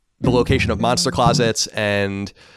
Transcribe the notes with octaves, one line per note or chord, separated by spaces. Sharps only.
B1 E3 C4 C#4
E2 G#2 B2 F#3
F3
D3 D#3 F#3 B3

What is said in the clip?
the location of monster closets and,